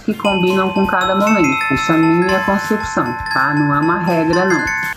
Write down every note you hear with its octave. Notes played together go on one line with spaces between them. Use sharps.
A5 D#7 F#7
C6
A5
E6
A5 C#7 E7
C7 D#7
E6
A6
E6
A5
G#6
C6 A6
F#6
A5
A5
A6
A5 G#6
A5
A5
A5
C6 A6
G#6 C7
F#6
A6 C#7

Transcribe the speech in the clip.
que combinam com cada momento. Isso é minha concepção, tá? Não é uma regra, não.